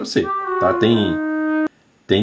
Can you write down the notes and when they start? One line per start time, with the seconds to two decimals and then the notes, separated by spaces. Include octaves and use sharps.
0.21 G4
0.45 F#4
0.69 F4
0.93 D#4